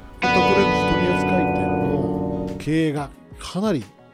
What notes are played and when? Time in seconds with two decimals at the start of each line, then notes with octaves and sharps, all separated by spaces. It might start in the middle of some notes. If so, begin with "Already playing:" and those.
0.24 F#2 A#2 D3 B4 F#5